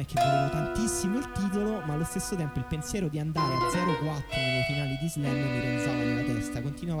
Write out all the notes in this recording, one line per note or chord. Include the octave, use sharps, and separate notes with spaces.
B3 F4 E5 F5
A2 E3 F4 C6
F4 B4 E5
D4 C5 A#5
A#4
E5 F#5
B3 D4 B4